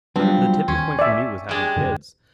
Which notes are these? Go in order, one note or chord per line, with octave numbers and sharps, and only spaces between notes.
F#3 G3 B3 C4 D4 F4
D#2 C#4 C6
D5 E5
G3 G#3 D4
F#2 D3